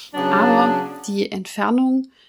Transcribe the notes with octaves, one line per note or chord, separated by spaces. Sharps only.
C#3 F#3 B3 D4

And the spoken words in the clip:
Aber die Entfernung